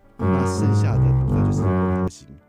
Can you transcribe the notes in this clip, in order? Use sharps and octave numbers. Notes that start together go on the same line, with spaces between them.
F#2
G#2
C2
G1
F#2